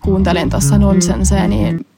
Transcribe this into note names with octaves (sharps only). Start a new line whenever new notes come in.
E2
D#2
F#3
A1
C#3
C#2
F3
B1
C#2
F3
G1
E3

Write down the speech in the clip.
kuuntelin tuossa nonsensea, niin